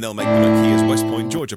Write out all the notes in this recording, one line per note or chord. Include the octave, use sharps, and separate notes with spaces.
A2 A3 C4 D4 E4